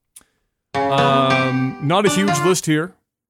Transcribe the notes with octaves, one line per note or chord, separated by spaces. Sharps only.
C#3
B3
G4
D4
F4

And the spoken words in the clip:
Um, not a huge list here,